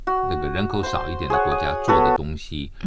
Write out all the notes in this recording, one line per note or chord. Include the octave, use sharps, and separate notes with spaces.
F#4
C5 C6
G#4 C#5 F#5
D#6
B3 F#4 A4 B4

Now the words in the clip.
那个人口少一点的国家做的东西，